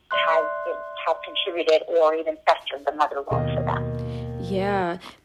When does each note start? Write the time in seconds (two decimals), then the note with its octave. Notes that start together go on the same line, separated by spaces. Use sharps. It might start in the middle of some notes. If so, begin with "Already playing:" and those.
0.11 D5 E5 C6 F#6
3.31 D#2 B2 A#3 D#5